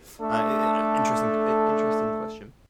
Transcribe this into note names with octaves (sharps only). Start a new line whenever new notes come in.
A3 D4 A4